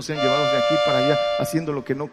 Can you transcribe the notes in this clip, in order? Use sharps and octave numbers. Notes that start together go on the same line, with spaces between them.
D5 F5